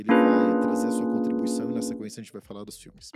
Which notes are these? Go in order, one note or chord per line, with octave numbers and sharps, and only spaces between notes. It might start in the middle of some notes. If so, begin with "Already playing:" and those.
A#3 C#4 D4 F4 G#4 B4